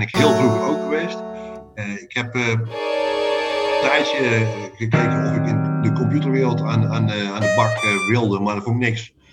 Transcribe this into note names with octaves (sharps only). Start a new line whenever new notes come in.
F#3 A3
D#4 G#4 A#4 C#5 D5 A5
D#3 F#3 G3 C4
D#5
D6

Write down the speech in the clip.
ik heel vroeger ook geweest. Eh, ik heb eh, een tijdje eh, gekeken of ik in de computerwereld aan, aan, eh, aan de bak eh, wilde, maar dat vond ik niks.